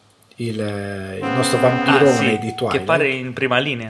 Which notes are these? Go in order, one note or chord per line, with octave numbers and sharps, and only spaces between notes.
C#3 B3 C4 F#5